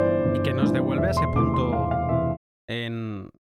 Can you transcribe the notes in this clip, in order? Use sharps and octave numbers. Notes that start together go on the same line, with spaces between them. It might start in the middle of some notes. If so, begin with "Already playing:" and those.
Already playing: G1 G2 E3 C5 D5
G1
G2 E3
E1 E5
C6
D2 C3 E3 D6
C6
E1 F5
F5
C3 E3 E5